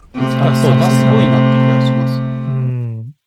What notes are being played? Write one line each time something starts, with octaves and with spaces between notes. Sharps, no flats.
C3 A3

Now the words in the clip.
さあそうですね差がすごいなって気がします。うん。